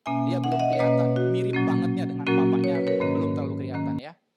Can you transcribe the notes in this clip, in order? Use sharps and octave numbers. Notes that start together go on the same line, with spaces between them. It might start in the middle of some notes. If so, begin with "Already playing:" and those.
B2 A#3 C#4 E5 G#5
F#5
E5
D#5 F#5
C#5
B2 A#3 C#4 B4 D#5
F#4
A#2 F#3 A#3 C#4
A#2 F#3 A#3 C#4 F#4 A#4
C#5
B4
A#4 C#5
G#2 D#3 A#3 C#4
D#3 A#3 C#4